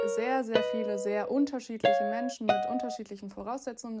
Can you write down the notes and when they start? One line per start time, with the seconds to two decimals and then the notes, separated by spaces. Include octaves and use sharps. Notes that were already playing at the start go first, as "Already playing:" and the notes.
Already playing: A#4 C#5
0.55 B4 D#5
1.85 C#5 F5
2.49 D#5 F#5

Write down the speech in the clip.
sehr, sehr viele, sehr unterschiedliche Menschen mit unterschiedlichen Voraussetzungen